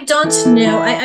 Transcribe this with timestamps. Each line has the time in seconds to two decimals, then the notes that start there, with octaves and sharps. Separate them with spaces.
0.24 E3 A4
0.45 E3
0.66 E3 E4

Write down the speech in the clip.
don't know. I,